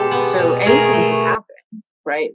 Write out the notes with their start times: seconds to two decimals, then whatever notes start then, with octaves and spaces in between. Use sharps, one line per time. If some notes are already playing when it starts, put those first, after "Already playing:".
Already playing: B2 G#3 G4 A4
0.11 B3
0.39 B2
0.66 A3 G#4 A#4
0.93 A3